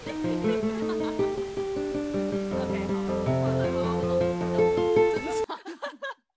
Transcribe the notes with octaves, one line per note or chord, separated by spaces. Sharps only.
D#4
F3
A3
A3
D#4
D#4
G4
G4
G4
D4
D4
G3
G3
F2
G3
G3
F2
C3
F2
F3
F2
F3
F3
F2
A4
F4
A4
A4